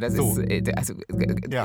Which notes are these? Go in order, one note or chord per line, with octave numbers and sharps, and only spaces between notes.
C2 A2 F#3
A#1 A2 F3 F#3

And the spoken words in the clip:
Das so. ist, äh, also, Ja.